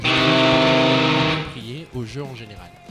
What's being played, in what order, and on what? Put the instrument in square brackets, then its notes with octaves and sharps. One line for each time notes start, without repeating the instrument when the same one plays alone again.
[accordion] C3 [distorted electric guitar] D#3 E3